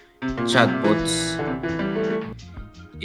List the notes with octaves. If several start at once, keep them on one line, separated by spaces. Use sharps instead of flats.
C3
A#2
C3
C3
E3
D3
C3
E3
G3
A3
A3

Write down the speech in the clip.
chatbots,